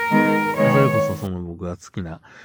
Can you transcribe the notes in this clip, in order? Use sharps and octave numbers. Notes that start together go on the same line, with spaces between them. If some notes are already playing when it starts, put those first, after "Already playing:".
Already playing: A#4
D#3 G#3 B3
D#3 G#3 B3 C#5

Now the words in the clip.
それこそその僕が好きな、